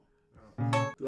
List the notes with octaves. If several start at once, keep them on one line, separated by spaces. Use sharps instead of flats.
A#2 C#3
A4 C#5